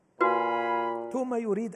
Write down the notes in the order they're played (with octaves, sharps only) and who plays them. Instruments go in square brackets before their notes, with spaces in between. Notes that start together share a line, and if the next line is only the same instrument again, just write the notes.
[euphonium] A#2 [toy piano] F#4 B4 [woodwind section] F5 G#5 B5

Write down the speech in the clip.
توما يريد